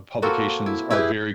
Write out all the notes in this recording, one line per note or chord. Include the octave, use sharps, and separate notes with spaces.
A#3 C4 F#4 A4
E4
E4 G4 G#4 B4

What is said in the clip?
publications are very